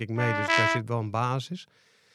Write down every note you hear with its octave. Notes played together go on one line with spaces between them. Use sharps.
D4
E4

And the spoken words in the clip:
ik mee, dus daar zit wel een basis.